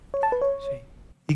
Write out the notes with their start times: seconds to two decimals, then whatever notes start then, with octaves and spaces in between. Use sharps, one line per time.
0.14 C#5
0.23 A5
0.32 B4
0.41 C#5